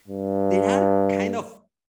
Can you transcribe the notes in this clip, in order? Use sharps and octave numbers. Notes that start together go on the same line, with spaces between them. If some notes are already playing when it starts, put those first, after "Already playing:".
G2